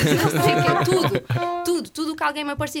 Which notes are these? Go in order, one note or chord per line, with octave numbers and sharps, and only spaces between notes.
F4
F4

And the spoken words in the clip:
não sei o quê, tudo, tudo, tudo que alguém me aparecia.